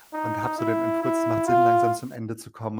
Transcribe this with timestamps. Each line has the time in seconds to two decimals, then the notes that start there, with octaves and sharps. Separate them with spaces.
0.13 D#4
0.58 E4
1.02 E4
1.47 F4